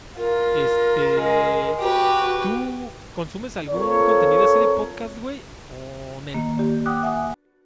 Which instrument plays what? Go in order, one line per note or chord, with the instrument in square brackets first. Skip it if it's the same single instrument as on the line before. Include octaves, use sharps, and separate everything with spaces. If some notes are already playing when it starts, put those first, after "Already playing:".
[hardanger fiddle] F4 [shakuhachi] A#4
[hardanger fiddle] G#3
[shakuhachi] F#4 [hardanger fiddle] G4 B4
[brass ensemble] C4 F4 A4 A#4 C#5
[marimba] D#3 A#3
G4 D5
F#5 G5 D6 D#6 F#6
E5 F#5 G#5 D#6